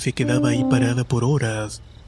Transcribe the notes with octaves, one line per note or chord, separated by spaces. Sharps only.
D4
C4